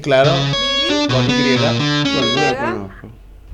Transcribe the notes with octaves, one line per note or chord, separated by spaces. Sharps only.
C#3
C#5
D4
B2
B3
A#2
D3
C#4
C#5
G4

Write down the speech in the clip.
claro, Billy. con Y. Bueno, no la conozco.